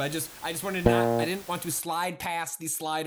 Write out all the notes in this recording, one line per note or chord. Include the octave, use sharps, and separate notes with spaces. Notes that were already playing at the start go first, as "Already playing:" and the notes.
A#2